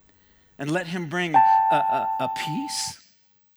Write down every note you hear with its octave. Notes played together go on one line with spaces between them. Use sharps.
G5 A5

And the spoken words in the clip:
And let Him bring a, a, a peace?